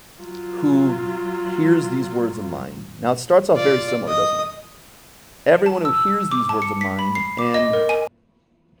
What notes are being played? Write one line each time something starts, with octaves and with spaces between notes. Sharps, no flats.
F#3 F4
F4 D5
D#5 D#6
A5
E6
D6
A5
C#7
B6
B5
C7
D6
D#5
A#4
G#5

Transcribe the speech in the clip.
who hears these words of mine. Now, it starts off very similar, doesn't it? Everyone who hears these words of mine and